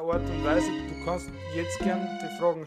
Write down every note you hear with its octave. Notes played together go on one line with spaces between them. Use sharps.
F#1 C#3 D#4 A#5 B5
C#2 C#7
F#2 C5 B5
G3 G#3 F4 F#5